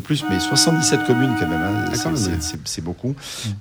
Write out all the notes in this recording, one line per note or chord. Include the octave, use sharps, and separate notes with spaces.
D#4 F#5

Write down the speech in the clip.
plus, mais 77 communes quand même, hein. ah, c'est beaucoup.